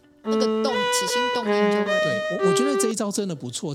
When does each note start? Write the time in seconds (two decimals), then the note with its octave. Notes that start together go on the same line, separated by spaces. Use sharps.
0.25 A3
0.71 B4
1.10 B4
1.46 G#3
1.88 D#5
2.40 G4